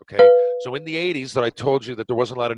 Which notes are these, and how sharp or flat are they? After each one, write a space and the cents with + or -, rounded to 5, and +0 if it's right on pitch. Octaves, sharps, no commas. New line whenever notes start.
B4 +0 F5 -15